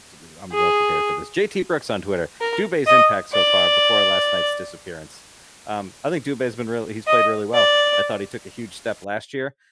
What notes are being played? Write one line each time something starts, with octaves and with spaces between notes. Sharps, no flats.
G#4
A#4
D#5
D5
D#5
D5